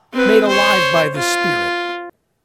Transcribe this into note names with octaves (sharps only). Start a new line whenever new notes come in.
C4 B4
C5 C#5
F4